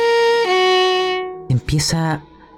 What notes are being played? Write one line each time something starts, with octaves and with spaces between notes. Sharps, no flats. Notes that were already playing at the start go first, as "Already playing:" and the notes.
Already playing: A#4
F#4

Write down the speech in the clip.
empieza